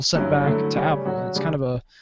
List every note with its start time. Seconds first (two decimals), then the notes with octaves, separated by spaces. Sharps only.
0.15 G2 F#3 C#4 E4
0.45 D3 F#3 A3 E4
0.75 C#3 G3 C#4
1.05 F#3 C#4 F#4
1.35 C#3 G3 D4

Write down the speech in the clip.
sent back to Apple, and it's kind of a,